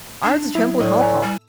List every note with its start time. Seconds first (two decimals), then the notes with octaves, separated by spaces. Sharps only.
0.24 D4
0.55 F#3 D#4 E4
0.80 A2 D4 D#5
0.99 B4 G#5 A#5
1.23 G3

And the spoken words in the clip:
儿子全部逃跑，